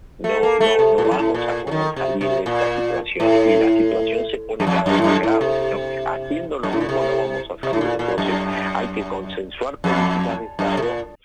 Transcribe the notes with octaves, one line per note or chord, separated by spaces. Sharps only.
A3
A#3
A3
C3
A#2
A2
F#2
A2
A#2
C#3
D#3
C3
C3
A#2
A2
F#2
F2
F#2
A2
F#2
A2
C3
F#2
A2
A#2
C3
C3
A2
A#2
A#2
F#2
F2
F#2
C3
A#2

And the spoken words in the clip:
no, no, no vamos a poder salir de esta situación y la situación se pone cada vez más grave. ¿no? Haciendo lo mismo no vamos a salir. Entonces hay que consensuar políticas de Estado